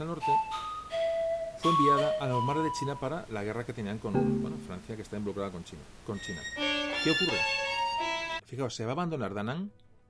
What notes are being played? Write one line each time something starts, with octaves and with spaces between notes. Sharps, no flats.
A5
D#6
E5
C#6
D#5
B5
C#3 A3 B3 G4
A#6
D4 C#5
F6 A6
C#5 A5
A#5
E4